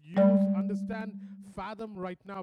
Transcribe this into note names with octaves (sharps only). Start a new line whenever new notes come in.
G3 G#3 D5